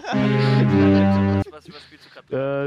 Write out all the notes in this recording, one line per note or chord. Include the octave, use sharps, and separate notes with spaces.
C3 G#3
G2 G3